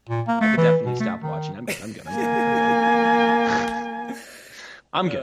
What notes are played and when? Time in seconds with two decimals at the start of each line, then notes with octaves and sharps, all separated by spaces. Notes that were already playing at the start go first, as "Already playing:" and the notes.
0.09 A#2
0.28 A#3
0.41 A3
0.58 E3
0.86 B2
1.00 A3
1.23 D#3
2.10 A#3 G#5